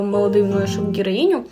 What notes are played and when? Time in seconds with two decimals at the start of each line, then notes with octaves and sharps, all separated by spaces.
0.12 A2 G3 A#4
0.51 G2 F3 A3 G4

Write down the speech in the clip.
молодую нашу героиню.